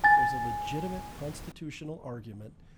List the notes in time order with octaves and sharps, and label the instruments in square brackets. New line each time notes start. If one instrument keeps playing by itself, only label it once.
[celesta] G#5 A6